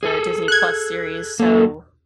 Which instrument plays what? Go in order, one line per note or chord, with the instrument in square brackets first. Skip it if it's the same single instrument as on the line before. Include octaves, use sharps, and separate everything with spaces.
[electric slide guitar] G#4 A4
[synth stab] F#6 G#6
[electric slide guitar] F#3 A#3 [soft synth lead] A4